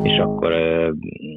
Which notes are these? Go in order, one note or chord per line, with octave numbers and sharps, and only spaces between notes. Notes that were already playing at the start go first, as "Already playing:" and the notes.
Already playing: G#1 G#2 D#3